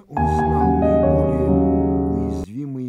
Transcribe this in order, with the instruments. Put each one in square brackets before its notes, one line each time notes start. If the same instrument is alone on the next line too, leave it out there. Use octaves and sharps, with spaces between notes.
[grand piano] D#2 G#5
G#5
C#3 F#3 F#5
D#5
D#2 C#5
C#3 F#3